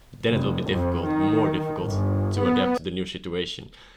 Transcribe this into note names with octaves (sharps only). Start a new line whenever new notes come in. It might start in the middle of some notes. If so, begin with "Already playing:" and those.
F1
F2
D#3
G1
B3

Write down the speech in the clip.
then it will be difficult, more difficult to adapt to the new situation.